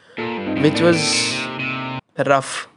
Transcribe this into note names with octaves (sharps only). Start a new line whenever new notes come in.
A#2 F4 A4
G2
C4 D#4
G2
A2 A#3 D4
A2
A#2
C3
C3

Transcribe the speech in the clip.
which was rough,